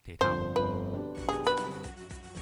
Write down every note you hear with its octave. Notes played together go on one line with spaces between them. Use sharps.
G1 F2 D3 F3 C5
G1 F2 D3 F3 B4
B2 B3 D4 G4
B2 B3 D4 G4 G#4
B4
D3 G3 C4